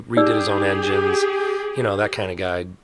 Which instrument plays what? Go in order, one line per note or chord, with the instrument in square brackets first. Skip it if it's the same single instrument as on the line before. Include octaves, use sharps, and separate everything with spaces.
[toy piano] D#4 D5 E6 [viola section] G4 G#4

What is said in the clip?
Redid his own engines. You know that kind of guy.